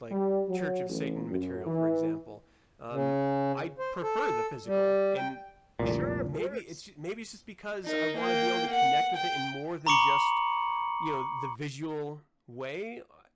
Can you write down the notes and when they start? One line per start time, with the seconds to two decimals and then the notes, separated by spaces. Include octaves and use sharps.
0.11 G3
0.49 F#3
0.90 A1
1.31 F#2
1.66 E3
2.90 C#3
3.79 C5
4.03 A4
4.66 G3
5.17 G5
5.79 F1 C2 A#2
7.85 D#4 A#4
8.17 A#3 G5
8.71 F#5
9.16 G5
9.87 A#5 B5 C#6 D6 C#7 F#7